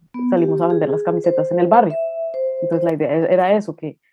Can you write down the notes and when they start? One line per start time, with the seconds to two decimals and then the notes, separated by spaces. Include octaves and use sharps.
0.14 B3
0.37 G4
0.70 G#4
1.24 C5
1.90 E5
2.34 C5
2.72 C5